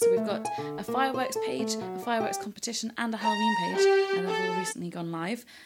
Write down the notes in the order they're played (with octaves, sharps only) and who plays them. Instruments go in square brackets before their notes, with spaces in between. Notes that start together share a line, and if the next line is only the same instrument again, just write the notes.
[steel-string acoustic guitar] A#4
A3
A3
G#5
D3
A#3
C5
A4
A3
F#3
D5
G4
[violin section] A#5
G4
A4